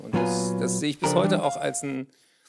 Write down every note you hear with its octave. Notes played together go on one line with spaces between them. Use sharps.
A#2 F#3 B3 F4 B4 G#5
C#3 F3 D4 G4 A4 A#4
E3 G3 D4
F5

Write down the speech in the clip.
Und das, das sehe ich bis heute auch als ein,